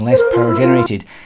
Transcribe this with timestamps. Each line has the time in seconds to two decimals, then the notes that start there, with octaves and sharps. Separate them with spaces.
0.11 C5
0.18 A#4
0.32 F4
0.47 E4
0.61 F4